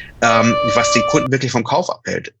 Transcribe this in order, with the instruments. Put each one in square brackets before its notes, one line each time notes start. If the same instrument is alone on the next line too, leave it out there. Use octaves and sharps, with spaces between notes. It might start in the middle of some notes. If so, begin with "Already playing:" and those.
[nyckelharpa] D5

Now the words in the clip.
ähm, was den Kunden wirklich vom Kauf abhält.